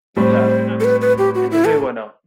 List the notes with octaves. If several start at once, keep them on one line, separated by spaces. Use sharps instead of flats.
A2 G3 C4 C5
A4
B4
B4
G4
F#4
E4
A4